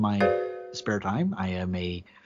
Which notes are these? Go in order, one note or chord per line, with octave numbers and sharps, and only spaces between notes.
F#4 G#4 B4 C5 D5 F5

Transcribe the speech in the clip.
my spare time, I am a